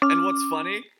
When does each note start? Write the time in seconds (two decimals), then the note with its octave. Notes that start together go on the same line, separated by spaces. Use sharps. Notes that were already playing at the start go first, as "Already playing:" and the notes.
0.02 C#4 D6 F6